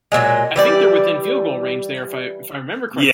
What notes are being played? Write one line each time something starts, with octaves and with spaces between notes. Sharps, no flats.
A#2 C#3 F#3 G#3
E3 G3 D5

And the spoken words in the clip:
I think they're within field goal range there, if I if I remember correctly.